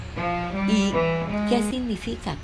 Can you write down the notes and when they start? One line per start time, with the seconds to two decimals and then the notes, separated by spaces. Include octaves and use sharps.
0.16 F3
0.55 G3
0.93 E3
1.29 G#3